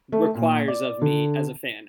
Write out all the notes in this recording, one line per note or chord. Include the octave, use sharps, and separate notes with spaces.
A3
A#2
D5
D3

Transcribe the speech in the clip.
requires of me as a fan.